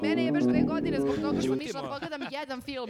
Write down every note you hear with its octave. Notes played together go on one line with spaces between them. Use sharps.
G#2
B2
D3
B2
E1
D2
D#1
C#3
G#2
F#1
C3